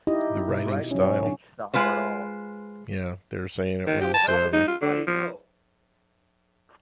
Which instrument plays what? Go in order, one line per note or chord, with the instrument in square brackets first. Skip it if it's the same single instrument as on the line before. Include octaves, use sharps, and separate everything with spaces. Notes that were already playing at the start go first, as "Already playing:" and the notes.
[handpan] D#4 E4 G4 D#5
B2
F#3 C#4
[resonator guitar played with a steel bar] G#3 F4 B4 C5
[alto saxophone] D#3
G4
A5
C5
D#4
F4
D3
F3